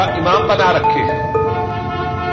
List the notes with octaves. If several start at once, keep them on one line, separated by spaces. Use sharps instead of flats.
D#5
A4
A4
A5
D#5
A4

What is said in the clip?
امام بنا رکھے ہیں،